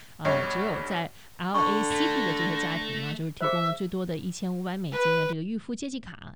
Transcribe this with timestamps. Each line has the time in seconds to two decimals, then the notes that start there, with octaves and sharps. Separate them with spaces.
0.25 B1 G2 C#5
1.54 D3 C#6
1.91 A3 A#6
3.41 G#4 C5 E5
4.92 B4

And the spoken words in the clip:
呃，只有在 LA City 的这些家庭啊，就是提供了最多的一千五百美金的这个预付借记卡。